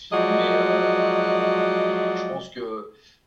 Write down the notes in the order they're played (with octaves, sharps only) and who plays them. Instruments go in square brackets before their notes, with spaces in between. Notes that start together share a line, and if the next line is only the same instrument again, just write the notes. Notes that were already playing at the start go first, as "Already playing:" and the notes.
[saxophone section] F3 F#3 G#3 F#4 D5 D#5